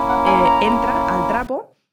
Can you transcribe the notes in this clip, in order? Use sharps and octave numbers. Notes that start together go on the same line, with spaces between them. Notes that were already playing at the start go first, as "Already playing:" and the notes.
Already playing: A#3 C#4 E4
F#5
G#5
A#5
A#3 C#4 E4